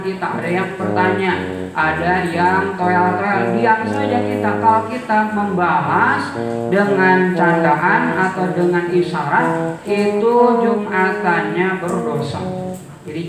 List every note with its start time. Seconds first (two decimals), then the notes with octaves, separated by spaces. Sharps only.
0.30 A#2
0.81 G#2
1.31 F#2
1.82 E2
2.32 F#2
2.82 G#2
3.32 A#2
3.83 G#2
5.34 F#2
5.84 G#2
6.35 A#2
6.85 C#3
7.35 E3
7.86 E3
8.36 D#3
8.86 D#3
9.37 E3
9.87 G#3
10.37 A#3
10.88 G#3
11.89 A#3
12.38 F#3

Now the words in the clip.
kita. Ada yang bertanya, ada yang toel-toel, diam saja kita. Kalau kita membalas dengan candaan atau dengan isyarat itu jumatannya berdosa. Jadi